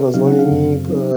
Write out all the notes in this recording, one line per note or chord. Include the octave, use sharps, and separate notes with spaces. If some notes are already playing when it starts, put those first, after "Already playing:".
C#3 F#3 C4 D#4 F5
F#5
F5
F#2 C#3 F#3 C4
F#3 C4 D#4